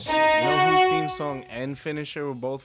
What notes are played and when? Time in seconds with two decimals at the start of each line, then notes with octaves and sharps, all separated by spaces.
0.10 D#4
0.46 F#4